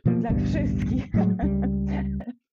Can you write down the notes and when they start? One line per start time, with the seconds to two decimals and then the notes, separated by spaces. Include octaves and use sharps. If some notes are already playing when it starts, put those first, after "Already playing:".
0.06 B2 F3 A#3
0.29 A1 D2 G2 B2
1.14 A2 F#3 G#3
1.42 C#2 G3